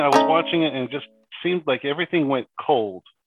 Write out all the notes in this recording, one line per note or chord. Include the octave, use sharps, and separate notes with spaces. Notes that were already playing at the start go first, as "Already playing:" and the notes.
A3 C#4 D#4